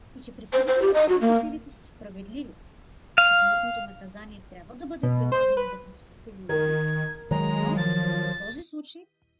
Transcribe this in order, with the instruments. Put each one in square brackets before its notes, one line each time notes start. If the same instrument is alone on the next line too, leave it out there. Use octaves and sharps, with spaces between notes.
[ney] C5
C5
G4
D#5
F#4
A#3
[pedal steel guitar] F5
[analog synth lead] B2
C5
B4
[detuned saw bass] D#3 [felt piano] A#4 [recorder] G#6
[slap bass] D#3 F#3 [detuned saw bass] G#3 [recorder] A#5
[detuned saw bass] F3 [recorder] A6